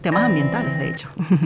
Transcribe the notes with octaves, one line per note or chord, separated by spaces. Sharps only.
E3 C4 D5 D#5 B5 A#6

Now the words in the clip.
temas ambientales, de hecho.